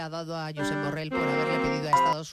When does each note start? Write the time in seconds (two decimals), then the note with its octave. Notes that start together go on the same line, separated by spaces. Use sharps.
0.58 G3 D4
1.12 F#3 A#3 C4
1.93 C3 F3 F4 B5